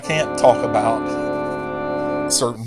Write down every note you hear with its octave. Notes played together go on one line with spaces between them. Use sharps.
D2 G#2 D3 C4 D4 D5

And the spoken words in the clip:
can't talk about certain